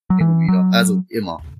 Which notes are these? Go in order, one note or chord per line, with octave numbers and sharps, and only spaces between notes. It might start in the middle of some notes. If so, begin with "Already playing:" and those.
F#3
E3
F#3